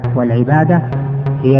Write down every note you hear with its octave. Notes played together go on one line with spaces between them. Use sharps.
B2
C#3
C#3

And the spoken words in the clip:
والعبادة هي